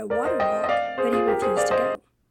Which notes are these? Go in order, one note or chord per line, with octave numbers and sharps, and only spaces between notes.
A#4 D5
C5 D#5
D#5 G5
D#5
D5 F5
G#4 C5
F4 G#4
G4 A#4
G#4 C5
D5 F5
C5 D#5